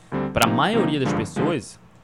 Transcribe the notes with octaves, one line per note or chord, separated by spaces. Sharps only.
D2 D3 G3 C4
C3 F3 A#3 D#4
C3 F3 A#3 D#4
G#1 G2 D3 F3 G#3
D3 F3 G#3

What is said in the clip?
Para a maioria das pessoas,